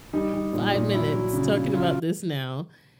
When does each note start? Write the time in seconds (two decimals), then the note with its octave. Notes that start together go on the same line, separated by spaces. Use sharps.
0.13 G3 D#4
0.33 G3
0.53 A#2
0.74 A#2
0.93 F#3 E4
1.14 F#3
1.33 C#3
1.53 C#3
1.73 F#3 F4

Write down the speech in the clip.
five minutes talking about this now.